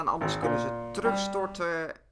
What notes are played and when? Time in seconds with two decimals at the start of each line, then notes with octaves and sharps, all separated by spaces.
0.21 G#1
0.42 A#2
1.05 G3